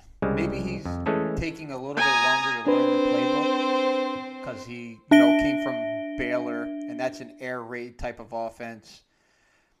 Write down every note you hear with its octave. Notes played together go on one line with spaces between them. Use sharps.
C2 C#3 G3 G#3
F2
E3 G#3 A3 C#4 G#4 A4
G#5 A#5 D#6
C4 D4 B4 C5
D4 E5 A#6 D7 G7